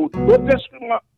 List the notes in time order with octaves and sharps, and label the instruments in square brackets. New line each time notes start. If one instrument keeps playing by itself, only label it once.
[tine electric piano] C#2 B2 B3 [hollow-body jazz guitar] F#3